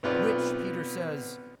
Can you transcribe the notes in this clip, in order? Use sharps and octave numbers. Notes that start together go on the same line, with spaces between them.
B1 B3 C4 F4 B4 D5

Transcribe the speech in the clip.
which Peter says